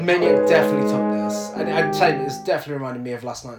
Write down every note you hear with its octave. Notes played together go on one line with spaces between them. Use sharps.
G#2 G#3 G#4 B4 C#5
G#1 G4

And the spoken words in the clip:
Maniac definitely took this, and I'd say this definitely reminded me of Last Night in